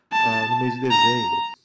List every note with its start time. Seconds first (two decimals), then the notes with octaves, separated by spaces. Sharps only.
0.12 A5
0.91 A#5